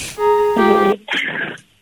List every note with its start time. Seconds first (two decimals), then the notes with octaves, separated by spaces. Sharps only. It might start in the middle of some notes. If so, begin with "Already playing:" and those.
0.18 G#4 A#5
0.55 F4 G4